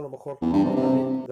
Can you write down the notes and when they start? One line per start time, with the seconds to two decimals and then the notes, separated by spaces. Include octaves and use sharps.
0.42 E2
0.53 G2
0.65 C3
0.76 C3